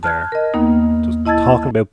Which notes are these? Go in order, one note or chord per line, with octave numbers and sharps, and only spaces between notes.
A5 F6 F#6 G#6
A#4 D#5
D#2 A#3 B3 D#4
E4 D#5 A5 E6 G#6 A6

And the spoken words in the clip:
there, talking about